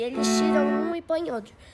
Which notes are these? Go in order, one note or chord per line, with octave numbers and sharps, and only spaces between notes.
A3 F#4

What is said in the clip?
Eles tiram um e põem outro.